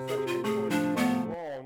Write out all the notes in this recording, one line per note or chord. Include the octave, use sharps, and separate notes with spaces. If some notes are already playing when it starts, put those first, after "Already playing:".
Already playing: C3
G#4
C3
F4
A3 G#4
F3 D4
A3 B3